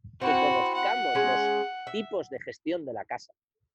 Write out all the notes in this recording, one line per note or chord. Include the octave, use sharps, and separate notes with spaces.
C4 E4 F#4 C5 F#5
F#5
G#3 C#4
E5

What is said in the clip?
que conozcamos los tipos de gestión de la casa.